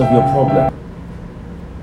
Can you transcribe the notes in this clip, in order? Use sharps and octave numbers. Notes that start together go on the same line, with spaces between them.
C#3 E5 G5
C#3
E3
E3 E5 G5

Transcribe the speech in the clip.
of your problem.